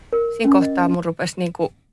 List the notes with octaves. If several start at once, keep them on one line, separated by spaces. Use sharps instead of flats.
A#4
C#4
D#5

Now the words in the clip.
siinä kohtaa mun rupesi niin kuin